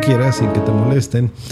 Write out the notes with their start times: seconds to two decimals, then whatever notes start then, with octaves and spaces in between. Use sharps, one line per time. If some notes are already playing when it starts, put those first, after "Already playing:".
Already playing: D#4
0.35 G#3 C#4 E4 A4 C#5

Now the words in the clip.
quieras sin que te molesten.